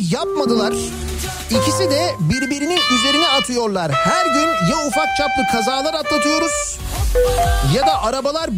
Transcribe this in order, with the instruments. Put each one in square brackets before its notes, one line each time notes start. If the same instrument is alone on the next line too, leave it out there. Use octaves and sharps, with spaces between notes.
[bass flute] G4
[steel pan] A#3
[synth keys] G#2 C5 C6
G6 C7
[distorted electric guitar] D5 [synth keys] C#6 D#6
[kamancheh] E5
G5
D5
[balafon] B4
F5
G5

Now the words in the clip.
yapmadılar. İkisi de birbirinin üzerine atıyorlar. Her gün ya ufak çaplı kazalar atlatıyoruz ya da arabalar